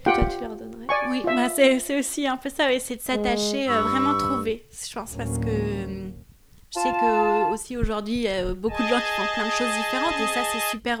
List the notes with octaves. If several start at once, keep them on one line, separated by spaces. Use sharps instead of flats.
F4 G4 F#5 G5
D5 G#5 C#6
F4 E5
G#3
G2 B5 C#6 E6
D2 A2 F#3 A#3 C#4
F4 A5
G#4 D#5 G#5 A5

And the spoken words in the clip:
que toi tu leur donnerais? Oui, bah c'est aussi un peu ça, c'est de s'attacher, euh, vraiment trouver, je pense, parce que hum, je sais que aussi aujourd'hui il y a beaucoup de gens qui font plein de choses différentes et ça c'est super